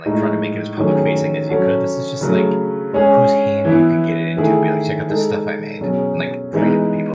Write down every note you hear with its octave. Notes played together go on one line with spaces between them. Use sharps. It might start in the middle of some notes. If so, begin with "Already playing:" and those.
A2 G#3 D#4
D#3 F#3 A3 C#4 G#4
F#3 C#4 F#4 A4
C#3 F#3 A3
G#3 C#4 G#4
E3 B3 E4
D#3 A3 E4 G#4
G#3 D#4 A4
B2 F#3 C#4 G#4
E3 G#3 B3 D#4